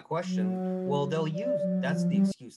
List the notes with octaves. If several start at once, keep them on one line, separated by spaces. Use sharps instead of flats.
F#3
D5
F#3
F3
G3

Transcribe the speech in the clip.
question. Well, they'll use that's the excuse